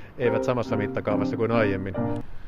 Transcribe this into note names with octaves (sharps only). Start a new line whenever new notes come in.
G3 C4 A#4
C3 G3 A#3
F2 C3 F3 D4 G4
C3 A#3 D4 F4 D5
A#2 A#3 D4 A#4 D5